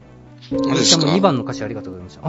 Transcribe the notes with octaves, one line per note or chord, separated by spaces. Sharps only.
C#4 A#4 C5